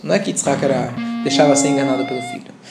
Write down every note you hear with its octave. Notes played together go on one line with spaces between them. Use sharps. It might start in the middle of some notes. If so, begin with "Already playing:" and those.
D#2 G3
A#3
C#4 F5